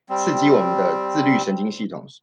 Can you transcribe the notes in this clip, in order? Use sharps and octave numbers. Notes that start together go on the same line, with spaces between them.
G3 C4